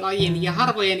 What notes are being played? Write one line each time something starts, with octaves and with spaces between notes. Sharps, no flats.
E3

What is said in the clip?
lajin ja harvojen